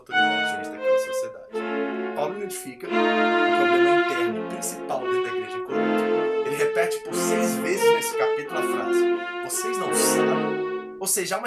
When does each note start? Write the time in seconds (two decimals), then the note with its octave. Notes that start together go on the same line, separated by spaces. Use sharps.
0.13 D#3 A3 D#4 F#5
0.82 C5
1.52 A3 C#4 F4 A4
1.87 F#4
2.91 A3 D#4 F4
4.31 F3 A3 C#4 F4
5.01 F#4
5.70 D#3 A3 C4 F4 A4
7.09 F3 A3 C4 F4
7.79 A#4
8.15 A4
8.49 A3 C4 F4 F#4
8.84 F4
9.18 F4
9.54 F#4
9.89 D#3 A3 C4 D#4